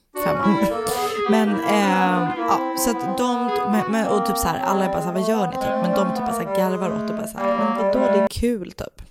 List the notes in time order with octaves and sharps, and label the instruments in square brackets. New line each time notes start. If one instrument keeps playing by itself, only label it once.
[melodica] D4 [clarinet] F#4
[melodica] C#4
[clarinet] E4
[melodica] G3
[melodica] A#3 [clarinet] A4
[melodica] A#3
B3
[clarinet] G#4
A4
G#4
[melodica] B3 [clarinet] G4
[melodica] A#3 [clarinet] D#4
[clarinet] E4
[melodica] A#3
[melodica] C4 [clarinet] D4
[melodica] B3 [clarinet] C#4
[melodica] A#3 [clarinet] D4
[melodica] B3
[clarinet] F4
[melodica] A#3 [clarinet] E4
[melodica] C4
C4
B3
C4
B3
[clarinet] G#4
F4
F#4
C#4
[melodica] A#3 [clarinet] C4
[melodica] F#3
G#3
G3
G#3
A3
B3
C4
[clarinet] G#3
A3
[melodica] D4
C#4
C4
B3
A#3
G3
G#3
[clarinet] A3
[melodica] G3 [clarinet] A#3
[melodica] G3
F#3
G3
G#3
[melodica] G3 [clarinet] A3
[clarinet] G#3
A3